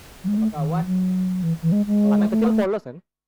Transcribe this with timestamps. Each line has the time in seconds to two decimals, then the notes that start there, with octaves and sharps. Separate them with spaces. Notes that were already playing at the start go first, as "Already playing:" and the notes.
0.24 F#3
0.28 G#3
0.38 A3
0.57 D#3
0.71 E3
0.85 F#3
1.43 E3
1.62 E3
1.72 G#3
1.86 G#3
2.30 A3